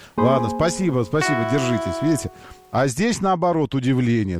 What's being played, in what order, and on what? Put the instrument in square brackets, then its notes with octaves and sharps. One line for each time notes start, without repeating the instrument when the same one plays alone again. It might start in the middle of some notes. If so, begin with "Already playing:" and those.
[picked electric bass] A#3 [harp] G#4 C5 B5
[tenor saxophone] E4 [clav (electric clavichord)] F#4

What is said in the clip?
Ладно, спасибо, спасибо, держитесь, видите? А здесь, наоборот, удивление.